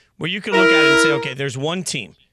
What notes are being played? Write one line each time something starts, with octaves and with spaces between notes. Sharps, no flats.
E4 A#4